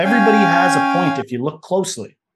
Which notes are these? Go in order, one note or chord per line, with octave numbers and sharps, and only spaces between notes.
C#4 F5 G5 G#5